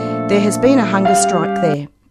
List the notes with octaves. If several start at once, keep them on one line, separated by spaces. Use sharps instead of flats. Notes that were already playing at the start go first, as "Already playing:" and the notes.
Already playing: A#2 F3 A3 D4 A4
G3 C#4 G4 F5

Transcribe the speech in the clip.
There has been a hunger strike there,